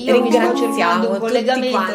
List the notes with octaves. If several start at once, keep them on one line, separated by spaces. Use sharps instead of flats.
F4
C4
D#4
F4
C#4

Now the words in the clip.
Io vi sto cercando un collegamento,